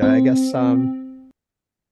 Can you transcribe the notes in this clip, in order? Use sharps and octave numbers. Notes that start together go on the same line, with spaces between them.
C4